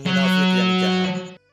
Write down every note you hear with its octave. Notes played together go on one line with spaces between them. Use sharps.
F#3